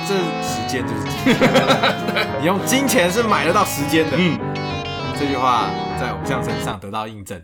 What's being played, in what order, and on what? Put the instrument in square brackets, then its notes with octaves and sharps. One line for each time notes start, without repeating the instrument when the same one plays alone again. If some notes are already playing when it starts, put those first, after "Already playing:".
Already playing: [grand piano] E3 [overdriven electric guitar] F#4
[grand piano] A3 C4
G1
F#2 C#3
[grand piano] D2 [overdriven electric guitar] F#4
[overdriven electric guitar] F4
E4
[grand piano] C#3 E3 G3 [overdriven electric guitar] F4
[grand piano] A2
F3 G#3
G#2
D#3 G3 B3 D#4
[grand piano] E2 [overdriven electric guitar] F4
[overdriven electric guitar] E4
[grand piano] B2 G#3
[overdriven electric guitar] D#4
[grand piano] A1 [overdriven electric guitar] C#4
[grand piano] G2 E3
G2
D3 G3 B3
[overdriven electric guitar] F#4
[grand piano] F#1 [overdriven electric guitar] F4
[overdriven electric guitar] F4
[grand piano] E2 C3 [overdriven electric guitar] E4
[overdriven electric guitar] F#4
[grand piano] G2
E3 G3 A#3
D#2
C#3 E3 G#3
[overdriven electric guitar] C4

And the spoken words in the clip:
这时间就是金钱，你用金钱是买得到时间的。嗯，哇，这句话在偶像身上得到印证。